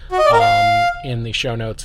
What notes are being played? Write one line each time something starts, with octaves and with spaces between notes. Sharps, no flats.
F#4
D#5
D5
A#4
F5